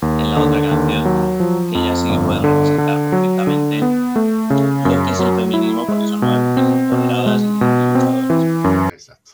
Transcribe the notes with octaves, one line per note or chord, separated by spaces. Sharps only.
D#2
D3
D#2
F#3
F3
F2
G1
D3
D3
F#3
D3
B3
A3
C#3
F#2
F#3
E4
G#3
B2
C4
B2
G#3
B2
C4
E3
F#2